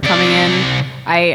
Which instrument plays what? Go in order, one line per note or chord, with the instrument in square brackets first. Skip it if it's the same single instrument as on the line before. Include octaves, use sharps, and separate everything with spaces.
[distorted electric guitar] C3 D5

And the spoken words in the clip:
coming in. I,